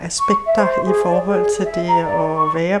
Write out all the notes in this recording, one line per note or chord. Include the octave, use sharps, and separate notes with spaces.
C#6
E5
C5
G#4
D5
G#4
E5
A#5
D5
C#6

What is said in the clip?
aspekter i forhold til det at være